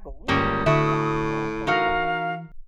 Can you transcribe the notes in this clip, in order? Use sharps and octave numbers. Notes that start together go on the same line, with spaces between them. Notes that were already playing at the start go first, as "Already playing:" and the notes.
C#2 G2 D3 G3 A#3 C#4 D#6
A2 D3 F#4 E5
E3 D#4 F#4 A#4 F5